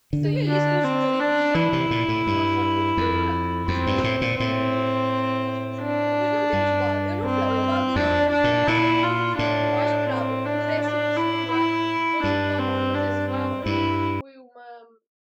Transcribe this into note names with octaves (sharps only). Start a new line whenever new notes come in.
D3
D4
C4
D4
E3 E4
C3
A#2
A2
G2
F2
F2 C4
G2
A2
A#2
A2 C4
D4
G2
C4
F2 D4
D4
A#2
A#2 E4
F4
A2 D4
C4
D4
D4
E4
E4
G2 D4
C4
D4
C4
G2 E4